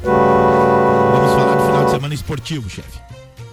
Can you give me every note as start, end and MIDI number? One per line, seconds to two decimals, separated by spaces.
0.05 1.95 49
0.05 1.95 55
0.05 1.95 57
0.05 1.95 66
0.05 1.95 71